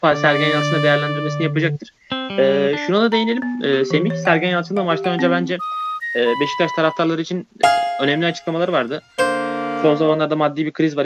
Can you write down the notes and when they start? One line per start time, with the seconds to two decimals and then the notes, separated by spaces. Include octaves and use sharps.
0.12 D3 D5
2.12 C4
2.30 G3
2.73 D4
3.12 A#5
3.42 B3
3.73 G4
3.90 E3
4.10 C#5
4.25 F#5
4.77 F5
4.90 G4
5.04 F#5
5.19 C4
5.59 D#6
6.01 A#6
6.26 B5
7.63 G#4 F5
9.19 D3 A#3 C5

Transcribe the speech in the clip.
Sergen Yalçın'a değerlendirmesini yapacaktır. E, şuna da değinelim. E, Semih, Sergen Yalçın da maçtan önce bence e, Beşiktaş taraftarları için e, önemli açıklamaları vardı. Son zamanlarda maddi bir kriz var.